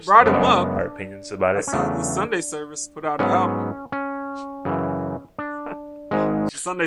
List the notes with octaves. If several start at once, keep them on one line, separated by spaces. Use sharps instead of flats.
F#2 C#3 G#3 B3 D4
C#4
E2 C#3 F#3 A3 D4
G#2 F#3 B3 C#4
C#4
F#2 C#3 E3
D4
G#1 G#2 G#3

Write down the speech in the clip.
brought him our, up, our opinions about I it. I saw the Sunday service put out an album. Sunday